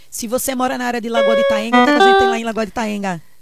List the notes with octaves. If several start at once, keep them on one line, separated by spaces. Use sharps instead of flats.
C#5
B3
D4
G4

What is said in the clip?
Se você mora na área de Lagoa de Itaenga, o que, é que a gente tem lá em Lagoa de Itaenga?